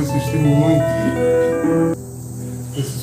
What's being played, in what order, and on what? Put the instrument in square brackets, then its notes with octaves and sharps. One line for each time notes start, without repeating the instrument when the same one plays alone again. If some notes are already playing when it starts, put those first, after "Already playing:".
Already playing: [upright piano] C#4
[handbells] A5
A4
E5
E5
E4
E4
[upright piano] B3 [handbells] B4
[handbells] E4
C#4
[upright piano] E3
[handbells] C#4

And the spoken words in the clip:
insistir muito nesses